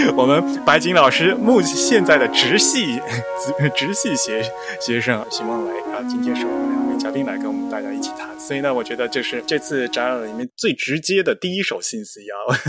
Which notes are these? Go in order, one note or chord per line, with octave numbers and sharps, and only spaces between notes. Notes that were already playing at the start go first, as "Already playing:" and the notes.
Already playing: C#4 F4
B3 D#4
A#3 C#4
B3
B3
A#3 C#4
C#4 F4
C#4 F4
D#4 F#4
F4 G#4
F#4 A#4
A#4 C#5
F#4 A#4
F4 G#4
D#4 F#4
B3
B3
D#4 F#4
C#4 F4
A#3 C#4
D#4 F#4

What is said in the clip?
我们白景老师目现在的直系直直系学学生席梦雷啊，今天是我们两位嘉宾来跟我们大家一起谈。所以呢，我觉得这是这次展览里面最直接的第一手信息啊，